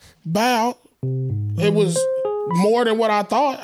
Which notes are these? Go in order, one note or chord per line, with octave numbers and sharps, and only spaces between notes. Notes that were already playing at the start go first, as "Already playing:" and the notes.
C3
G#2
E3
C5
G#4
B5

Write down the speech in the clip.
bow. It was more than what I thought.